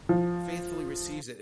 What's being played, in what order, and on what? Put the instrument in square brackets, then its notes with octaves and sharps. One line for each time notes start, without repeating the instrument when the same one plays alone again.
[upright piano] F3